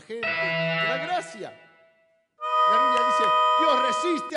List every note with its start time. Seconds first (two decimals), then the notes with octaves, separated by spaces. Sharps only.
0.24 B4 E5
2.41 B4 D#5